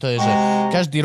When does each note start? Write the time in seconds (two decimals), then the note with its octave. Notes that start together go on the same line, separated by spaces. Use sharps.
0.18 C3 G#3 F#4 G5 A#5 C#6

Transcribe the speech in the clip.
To je, že každý